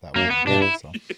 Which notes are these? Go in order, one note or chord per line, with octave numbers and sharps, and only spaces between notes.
F#2 A#3
B3
G2 D4
E4